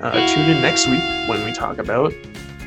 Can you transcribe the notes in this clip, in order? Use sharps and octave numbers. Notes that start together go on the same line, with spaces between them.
E4 F#4 F5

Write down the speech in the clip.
Uh, tune in next week when we talk about